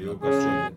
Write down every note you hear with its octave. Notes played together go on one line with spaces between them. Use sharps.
C#3 G#4